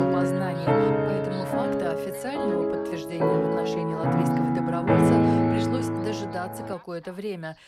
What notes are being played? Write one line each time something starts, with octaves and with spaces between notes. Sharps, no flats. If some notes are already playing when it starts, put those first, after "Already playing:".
Already playing: C#3 F#3 C#4
C#3 G#3 D#4 A4
G#3 C#4 G#4
G#3 C#4 E4 G#4
E3 A3 C#4 F#4 B4
C#3 E3 B3
A2 E3 G#3 B3